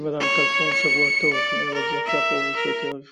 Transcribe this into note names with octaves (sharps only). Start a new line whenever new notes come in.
C#5
C#7
D5
A#4
E5
A#4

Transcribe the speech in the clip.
Madame Calfon, Shavua Tov, pour vous souhaiter